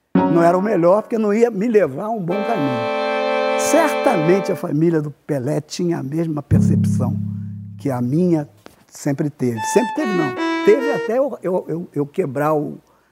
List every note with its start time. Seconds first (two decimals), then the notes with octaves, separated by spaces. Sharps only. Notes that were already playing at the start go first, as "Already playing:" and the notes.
0.15 F#3 C#4 A#5
2.30 A3 C4 C5 D5
6.51 G#2 C#3 F3 G#3
9.57 A5
9.97 F#4
10.37 E4
10.78 A#4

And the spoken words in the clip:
Não era o melhor, porque não ia me levar a um bom caminho. Certamente a família do Pelé tinha a mesma percepção que a minha sempre teve. Sempre teve, não. Teve até eu, eu, eu, eu quebrar, o,